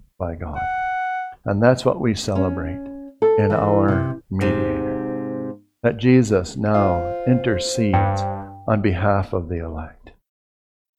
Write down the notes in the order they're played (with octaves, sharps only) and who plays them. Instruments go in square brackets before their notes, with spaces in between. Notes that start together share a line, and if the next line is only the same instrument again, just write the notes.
[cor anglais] F#5
[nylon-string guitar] C#4
A4
E3
C3
G#2 C3
[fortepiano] F4 [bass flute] C5
[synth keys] G2 [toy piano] G5